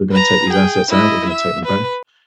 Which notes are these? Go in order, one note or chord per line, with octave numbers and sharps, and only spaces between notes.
B4 A#5
G#4 G5
E4 D#5
E5
B4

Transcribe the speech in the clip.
We're going to take these assets out. We're going to take them back,